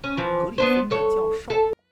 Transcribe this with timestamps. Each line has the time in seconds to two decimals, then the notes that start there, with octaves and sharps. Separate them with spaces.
0.04 C#4
0.17 E3 F3
0.58 B3 D4 C5
0.90 G2 A4 C#5
1.50 A4